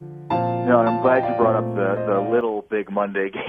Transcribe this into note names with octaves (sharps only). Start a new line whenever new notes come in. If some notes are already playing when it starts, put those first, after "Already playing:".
Already playing: D3 F3
A#2 F3 C4 F5 A5
F5 A5
D#5 G5
G5
D5 F5
A#2 A3 C4
C5 D#5
D5 F5